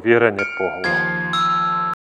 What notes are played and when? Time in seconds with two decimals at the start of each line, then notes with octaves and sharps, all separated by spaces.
0.39 F6 C#7 D7
0.84 D#2 F3 G#6 C7
1.33 E6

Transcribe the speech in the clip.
viere nepohlo.